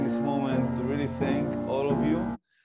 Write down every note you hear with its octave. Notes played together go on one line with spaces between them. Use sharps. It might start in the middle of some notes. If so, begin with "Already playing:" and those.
Already playing: A#1 A#2 A#3 D4 F4
F2 C3 A#3
A#1 A#2 G3 D4 F4
C2 A#2 F3 A#3 F4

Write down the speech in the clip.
this moment to really thank all of you